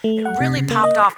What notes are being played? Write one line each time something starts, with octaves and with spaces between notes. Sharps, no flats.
A3
F#5
C3
C#3
A#3
D#5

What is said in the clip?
it really popped off